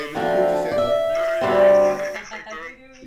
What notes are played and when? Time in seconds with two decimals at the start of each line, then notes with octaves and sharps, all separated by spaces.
0.15 D2 D3 F3 A3 C4 E5
0.72 D5
0.78 E5
1.41 D2 C3 G3 C4